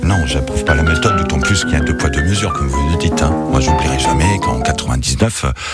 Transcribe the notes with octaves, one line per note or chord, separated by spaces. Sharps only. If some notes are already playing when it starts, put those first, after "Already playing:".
Already playing: B3
C#2 G6
C4
G#3
B2 F#6
B2 F6
G3 E6
B2
B3 F6
E2 F#6
F#3 G6
C#3 G#6
C#2 A6
C#2 E6
D6
F3 D#6
C#3 B5
G#3
D#2
D#3
C3
C2 A5
C2
E3 A5
C#3 A#5
A3 B5
F#2 F5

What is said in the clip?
Non, j'approuve pas la méthode, d'autant plus qu'il y a deux poids deux mesures, comme vous le dites. Hein. Moi, j'oublierai jamais qu'en 99,